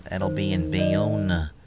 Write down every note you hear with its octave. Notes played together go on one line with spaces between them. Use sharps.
D#3 C5
D5 D#5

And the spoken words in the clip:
That'll be in Bayonne,